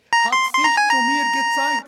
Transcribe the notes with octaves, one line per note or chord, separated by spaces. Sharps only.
A#5
C6
C6
A#5
G#5
A#5